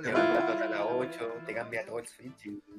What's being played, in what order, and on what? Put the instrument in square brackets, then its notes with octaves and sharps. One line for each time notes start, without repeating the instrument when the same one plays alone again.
[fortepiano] E4 F4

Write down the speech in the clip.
la Levantándote rutina, a las la 8, manera- te cambia todo el switch.